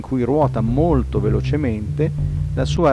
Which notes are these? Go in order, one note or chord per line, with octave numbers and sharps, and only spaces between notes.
C2
C3
C2
C3
F2
D3
F2
D3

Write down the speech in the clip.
cui ruota molto velocemente, la sua